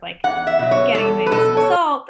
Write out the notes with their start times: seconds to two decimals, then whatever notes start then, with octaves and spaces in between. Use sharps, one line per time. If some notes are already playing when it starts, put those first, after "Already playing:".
0.24 E2 F#5
0.47 E5
0.59 B2 F#3
0.71 C#5
0.95 E2 A4
1.26 B4
1.31 B2 F#3 A4
1.57 C#5